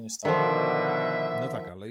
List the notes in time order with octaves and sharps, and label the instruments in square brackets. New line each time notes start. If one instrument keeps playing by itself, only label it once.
[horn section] B2 D3 [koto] D#3 F3 [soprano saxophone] E5